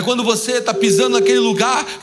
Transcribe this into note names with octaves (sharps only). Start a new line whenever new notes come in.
A4
A4
G4
G4
A4
G4
G4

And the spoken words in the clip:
quando você está pisando naquele lugar